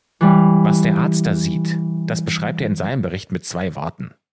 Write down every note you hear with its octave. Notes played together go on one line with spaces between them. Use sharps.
E3 G3